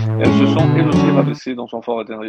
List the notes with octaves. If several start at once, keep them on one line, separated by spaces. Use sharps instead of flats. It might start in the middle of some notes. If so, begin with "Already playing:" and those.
Already playing: A2
G#3 C#4
B2 D3
D3 F#3 C#4